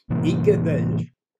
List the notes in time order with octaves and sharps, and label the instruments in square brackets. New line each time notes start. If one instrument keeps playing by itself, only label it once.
[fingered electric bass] A2 C3 E3 A#3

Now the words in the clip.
e cadeias,